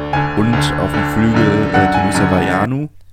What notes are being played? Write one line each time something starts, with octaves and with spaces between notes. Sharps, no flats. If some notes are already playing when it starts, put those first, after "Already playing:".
Already playing: D2 D3
D2 D3 G#5
D2 D3
D2 D3
F#2 D3
F#2 D3 F#5
G#5
F#2 D3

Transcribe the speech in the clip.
Und auf dem Flügel äh, Telusa Vajanu.